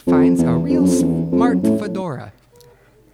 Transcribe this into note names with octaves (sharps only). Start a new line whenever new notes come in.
F2
E2
F2
F#2
F2
E2
F2
F#2
A2